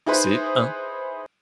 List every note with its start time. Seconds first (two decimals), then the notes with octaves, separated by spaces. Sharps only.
0.06 D#4 E4 G#4 B4 C5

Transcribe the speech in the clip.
C'est un,